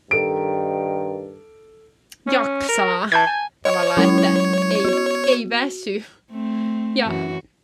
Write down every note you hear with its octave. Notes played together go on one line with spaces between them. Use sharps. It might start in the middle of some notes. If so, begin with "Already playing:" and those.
G2 D#3 A4 D7
C#4
A#4
E3 A5 G6 G#6
G#5
C#5 D#5
F#3 G#3 C#4 E4
B3 F#4
A3 C4
F#2 E3 F#4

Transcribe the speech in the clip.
Jaksaa tavallaan, että ei, ei väsy. Ja